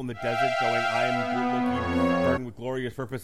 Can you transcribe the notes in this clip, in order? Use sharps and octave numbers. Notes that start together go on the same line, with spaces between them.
E5 F5 G5
B3
F2 C#5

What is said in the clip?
in the desert going, I am gl- Loki burdened with glorious purpose.